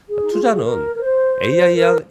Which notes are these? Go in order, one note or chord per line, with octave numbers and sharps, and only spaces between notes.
G#4
D#4
F4
F#4
G#4
A#4
A#4
C5
A#4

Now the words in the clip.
자, 투자는 AI랑